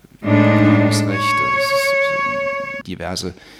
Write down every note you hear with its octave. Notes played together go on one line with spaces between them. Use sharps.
A2 G#3 D4 D#4
C#5